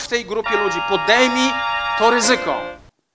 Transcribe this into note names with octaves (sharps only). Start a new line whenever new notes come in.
D5 F5 G#5 A#5
F3 D4 F4 C5